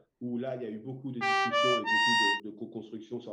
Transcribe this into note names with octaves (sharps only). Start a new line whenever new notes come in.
G4
D5
A#5